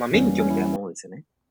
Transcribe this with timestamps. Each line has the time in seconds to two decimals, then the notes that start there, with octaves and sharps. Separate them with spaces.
0.13 F2 E3 G3 A#3 C#4
0.39 C#4
0.50 E4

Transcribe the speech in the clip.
まあ免許みたいなものですよね。